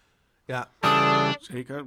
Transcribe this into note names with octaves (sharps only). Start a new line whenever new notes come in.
C#3 E3 G3 D4 A4 D#6